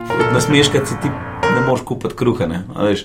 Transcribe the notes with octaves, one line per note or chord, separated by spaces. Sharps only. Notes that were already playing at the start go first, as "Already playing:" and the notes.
Already playing: A#2 F4
A#4
A#1 A4
G1
F2
D3 A#4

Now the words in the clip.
od nasmeška si ti ne moreš kupiti kruha, ne.